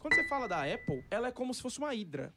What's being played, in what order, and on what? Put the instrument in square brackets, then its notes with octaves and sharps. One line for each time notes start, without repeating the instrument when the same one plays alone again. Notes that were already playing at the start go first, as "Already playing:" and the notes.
[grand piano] B6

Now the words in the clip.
Quando você fala da Apple, ela é como se fosse uma hidra.